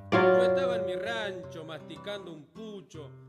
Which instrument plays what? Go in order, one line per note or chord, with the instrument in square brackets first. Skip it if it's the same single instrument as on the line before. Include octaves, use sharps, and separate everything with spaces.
[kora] F#3 F4 D5